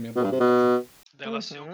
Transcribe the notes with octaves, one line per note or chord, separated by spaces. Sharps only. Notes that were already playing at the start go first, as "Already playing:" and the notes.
B2
G2
C3
B2